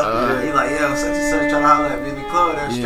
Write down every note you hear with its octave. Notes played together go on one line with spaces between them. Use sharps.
D4
G#4